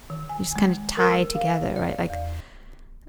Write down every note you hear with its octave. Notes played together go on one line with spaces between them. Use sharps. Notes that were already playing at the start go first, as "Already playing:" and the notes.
D#3
G#5
G#3
A#4
E6
F5
D5
E2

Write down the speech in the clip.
just kind of tie together, right? Like